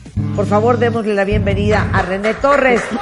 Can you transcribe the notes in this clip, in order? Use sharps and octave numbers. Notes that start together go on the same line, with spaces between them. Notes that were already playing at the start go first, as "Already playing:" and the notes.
G#2 D3
A1 F2 G#2